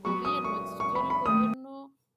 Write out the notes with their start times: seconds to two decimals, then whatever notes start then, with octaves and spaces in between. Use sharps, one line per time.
0.05 F#3 B3 F#4 B4 C#6
0.25 D#6
0.44 C#6
0.80 C#6
0.95 B5
1.10 B5
1.25 D#2 D#3 A3 C#4 D#6